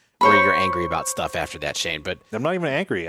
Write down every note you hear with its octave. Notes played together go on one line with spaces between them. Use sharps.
C5 C#5 B5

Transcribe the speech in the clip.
where you're angry about stuff after that, Shane. But I'm not even angry.